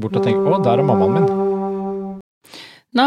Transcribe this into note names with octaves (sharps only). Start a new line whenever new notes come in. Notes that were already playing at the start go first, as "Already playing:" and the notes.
G3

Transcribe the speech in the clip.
bort og tenker 'Å, der er mammaen min'. Nei,